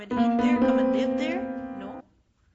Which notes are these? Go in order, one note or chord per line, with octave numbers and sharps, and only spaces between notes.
B3
A#3
B3
B3
C4